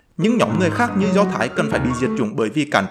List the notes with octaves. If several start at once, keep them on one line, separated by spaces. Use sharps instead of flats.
A3
G#2
D#6
G1
F#3
F#4
F6
A3
D#2
C#6
A3